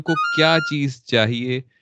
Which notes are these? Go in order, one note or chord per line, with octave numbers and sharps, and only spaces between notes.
F#6
D#6
F6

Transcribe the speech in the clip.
کو کیا چیز چاہیے؟